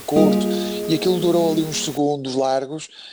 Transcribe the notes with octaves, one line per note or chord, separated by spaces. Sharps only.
G3 A#3 F4 G#4 D#5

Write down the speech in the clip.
curto e aquilo durou ali uns segundos largos